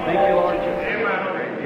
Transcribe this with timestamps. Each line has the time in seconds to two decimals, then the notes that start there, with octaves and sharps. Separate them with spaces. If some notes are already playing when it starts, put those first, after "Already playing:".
0.11 F#4 C5 D5 G5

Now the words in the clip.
Thank you, Lord. Amen.